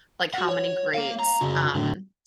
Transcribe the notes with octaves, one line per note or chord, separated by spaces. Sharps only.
F#4 F#5
C#5
A#3 F5
A#5
C#3 F#4
A2 D3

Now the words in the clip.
like how many great um,